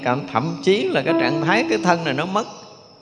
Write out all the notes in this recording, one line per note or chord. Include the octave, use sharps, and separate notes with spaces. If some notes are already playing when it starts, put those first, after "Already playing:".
Already playing: C#4
E4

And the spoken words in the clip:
Cảm, thậm chí là cái trạng thái cái thân này nó mất.